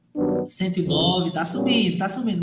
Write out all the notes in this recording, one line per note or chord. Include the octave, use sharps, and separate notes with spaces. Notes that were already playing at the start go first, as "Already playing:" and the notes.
G2 D#3 F#3 B3 D4
F2 C#3 E3
A#2 G3 A#3 C#4 F#4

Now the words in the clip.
109, tá subindo, tá subindo.